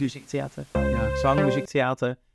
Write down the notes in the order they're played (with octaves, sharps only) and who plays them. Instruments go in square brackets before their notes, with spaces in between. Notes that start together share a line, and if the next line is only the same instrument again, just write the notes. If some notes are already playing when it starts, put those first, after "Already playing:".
[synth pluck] C#2 [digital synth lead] C5
[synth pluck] G3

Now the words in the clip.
Muziektheater. Ja. Zang, muziektheater.